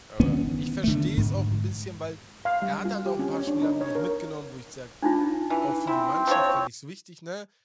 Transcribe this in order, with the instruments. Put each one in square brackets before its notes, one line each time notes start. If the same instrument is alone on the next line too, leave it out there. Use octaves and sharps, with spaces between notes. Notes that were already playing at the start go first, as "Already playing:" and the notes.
[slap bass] D#3 B3 C#4
D3 A3
G#2
[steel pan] F5
G3
F4
G4
C#4
C#5
D4
D#4
C#5
A#4
[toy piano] D4 D#4 F4
[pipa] E3
[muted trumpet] C4 [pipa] E4
[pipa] F3 C#5 [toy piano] C#6